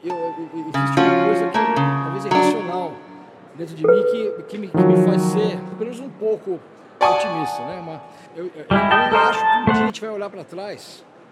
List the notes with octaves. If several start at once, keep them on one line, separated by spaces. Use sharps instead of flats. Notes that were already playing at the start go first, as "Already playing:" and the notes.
A5
C#3
F3 C#4 F4 F#4
A3 A#3
C#3
F#3 D4
A4 B4
D#3 F3 F#3
D5 F#5 G#5 A5 C#6 D#6
G3 G#3 E4
D#5 G5 A5
A4 A#4 C5 D#5
A5
A3 C5 F#5